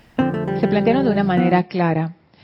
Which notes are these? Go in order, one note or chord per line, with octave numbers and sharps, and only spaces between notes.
F2 D3 F3 C4
A3
G3
G3
E3 B3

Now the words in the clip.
se plantearon de una manera clara.